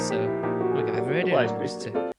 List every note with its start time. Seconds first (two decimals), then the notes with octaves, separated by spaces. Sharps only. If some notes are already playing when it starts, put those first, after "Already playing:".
Already playing: A#2 F3 A#3 D#4
0.10 G4
0.27 E4
0.43 A#2 F3 A#3 D#4 G4
0.61 F#4
0.71 G#4
0.77 A4
0.94 F#3 A#3 D4 G4
1.07 F#4
1.19 F#4
1.44 F#3 A#3 D4
1.94 C4 F4 A4 D5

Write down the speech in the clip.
So I don't think I've ever heard Well, of it's, it's, to-